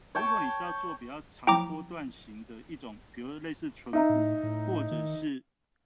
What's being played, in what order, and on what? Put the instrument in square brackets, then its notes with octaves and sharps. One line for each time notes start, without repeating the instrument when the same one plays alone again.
[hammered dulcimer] C#5 G5 A5 C#6
[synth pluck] F3 F#3 E4 [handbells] G5 A#5 D6
[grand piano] D#4 E5 A#5
[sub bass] A2
A2
D#3